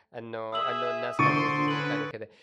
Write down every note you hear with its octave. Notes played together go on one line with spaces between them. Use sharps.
G#4 E5 D#6 E6 F#7
D3 C5 C6 C#6 A6 D7 D#7
C#4 B4 F#7